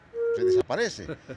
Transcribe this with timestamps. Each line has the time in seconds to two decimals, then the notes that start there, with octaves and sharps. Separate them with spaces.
0.14 A#4
0.39 F#4